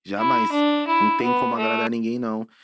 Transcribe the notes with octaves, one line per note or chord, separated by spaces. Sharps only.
E4
D4
E4
B3
A3